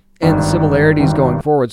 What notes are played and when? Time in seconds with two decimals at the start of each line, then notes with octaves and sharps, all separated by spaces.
0.22 G#1 G2 D#3
1.00 G#1 G2 D#3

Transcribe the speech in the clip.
and the similarities going forward.